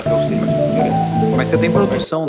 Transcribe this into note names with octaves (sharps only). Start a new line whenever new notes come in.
D2 E5
C3 E3 A3 E5
D2 E5
D5
C3 E3 A3 E5
F#5
A1 G5
F#5
A2 E3 G5
A4
A1 C5
A2 E3 B4
C2 C5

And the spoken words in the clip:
até o serviço mas, que interessa. Mas você tem produção